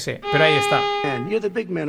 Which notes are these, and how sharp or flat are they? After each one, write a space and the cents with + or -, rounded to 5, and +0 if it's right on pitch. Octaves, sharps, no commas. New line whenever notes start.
G#4 -30